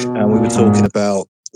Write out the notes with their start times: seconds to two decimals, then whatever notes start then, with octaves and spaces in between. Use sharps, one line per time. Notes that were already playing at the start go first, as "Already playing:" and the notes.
Already playing: B2
0.31 A#2
0.56 G#2